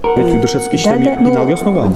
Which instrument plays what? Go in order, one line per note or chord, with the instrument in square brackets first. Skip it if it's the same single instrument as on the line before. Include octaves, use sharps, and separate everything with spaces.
[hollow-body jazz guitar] A#4 [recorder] F#5